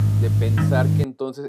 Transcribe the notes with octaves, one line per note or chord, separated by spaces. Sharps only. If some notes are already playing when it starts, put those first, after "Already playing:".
Already playing: A1 G#2 D#3 G#3
G#2 D#3 G#3 C#4